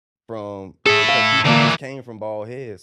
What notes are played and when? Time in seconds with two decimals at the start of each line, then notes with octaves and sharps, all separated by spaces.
0.86 E4 G#4 A4
1.09 F5
1.45 A#2 D3 E3 A#3